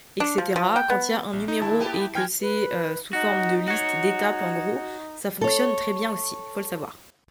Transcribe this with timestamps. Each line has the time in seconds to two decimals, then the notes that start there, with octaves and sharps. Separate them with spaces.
0.20 D4
0.38 F3
0.56 F3
0.76 G5
0.90 B3
1.33 A#1
1.48 D#4
1.62 A#2 D3 E4 A5
1.79 A#3 B3 G4
2.15 E3 F#4 G5 F6 G#6
2.41 B4
3.13 D#4 F#4
3.68 F#4 C#5
5.41 A4 C#5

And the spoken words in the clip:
etc. Quand il y a un numéro et que c'est euh, sous forme de liste d'étapes en gros, ça fonctionne très bien aussi, il faut le savoir.